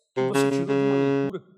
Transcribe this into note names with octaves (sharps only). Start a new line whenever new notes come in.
C3
C#3
C#3
C#3